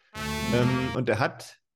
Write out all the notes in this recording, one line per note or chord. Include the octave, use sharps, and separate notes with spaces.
D2 A3
C3 F3 G#3
E1 A#3